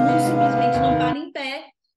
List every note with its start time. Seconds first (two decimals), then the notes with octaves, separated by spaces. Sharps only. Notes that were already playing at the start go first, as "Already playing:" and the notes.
Already playing: C3 D#3 G#3 F5
0.08 B3
0.24 G#3
0.40 C3
0.57 B3
0.74 D#2
0.91 D#3